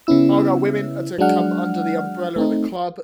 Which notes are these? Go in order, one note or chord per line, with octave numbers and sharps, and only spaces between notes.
C#3 B3 C#4 E4 E6
F#3 G#3 D4 F#5 F6
A3 C4 D#4